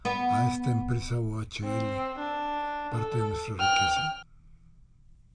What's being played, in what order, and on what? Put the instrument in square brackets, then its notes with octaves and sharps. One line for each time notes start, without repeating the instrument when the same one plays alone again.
[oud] B3
[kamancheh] C4
D4
A4
G5 F6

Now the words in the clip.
a esta empresa OHL parte de nuestra riqueza?